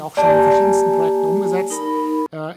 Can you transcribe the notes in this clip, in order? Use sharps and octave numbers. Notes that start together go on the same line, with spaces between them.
A#3 G4 D5 G#5 A5
D#4 A#4 B5